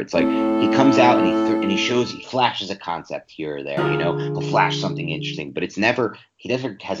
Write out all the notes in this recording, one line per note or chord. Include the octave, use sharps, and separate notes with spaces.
A2 A3 C4 A4 C#5
D3 F3 F4 G#4 A#4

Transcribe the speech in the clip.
It's like he comes out and he th- and he shows he flashes a concept here or there, you know, he'll flash something interesting, but it's never he never has